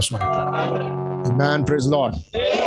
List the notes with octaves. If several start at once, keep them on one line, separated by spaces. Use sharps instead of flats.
F#2 C#3 F5 F#5 D6